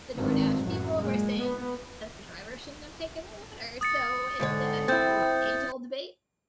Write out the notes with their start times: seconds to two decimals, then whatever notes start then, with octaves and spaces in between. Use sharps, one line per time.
0.15 G#1 G2 D#3 C4
0.62 A1 F#2 A2 F#3
0.98 A#2 G#3
1.37 B3
3.81 D#6 A6 C#7
4.39 G#2 D3 C#5
4.88 C4 E4 G6 A6